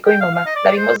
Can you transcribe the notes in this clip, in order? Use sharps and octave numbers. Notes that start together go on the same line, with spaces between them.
G5
F5
F5
D#5
D5
D5
C5